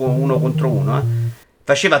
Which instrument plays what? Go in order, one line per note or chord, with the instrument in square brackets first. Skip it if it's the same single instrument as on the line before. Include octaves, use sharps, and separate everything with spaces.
[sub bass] C#3
D#3
D#3
D#3
C#3
A#2